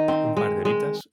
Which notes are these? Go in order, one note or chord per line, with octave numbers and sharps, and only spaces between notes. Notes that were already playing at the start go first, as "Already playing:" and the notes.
Already playing: D#3 D#4
C4
G#3
G#3